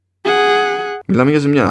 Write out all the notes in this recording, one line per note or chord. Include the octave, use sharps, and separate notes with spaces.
G#4 F#5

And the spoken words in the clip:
Μιλάμε για ζημιά.